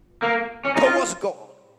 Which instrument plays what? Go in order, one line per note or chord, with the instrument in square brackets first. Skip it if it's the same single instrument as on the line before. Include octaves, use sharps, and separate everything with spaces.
[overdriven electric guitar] A#3
C#4
D#4
F4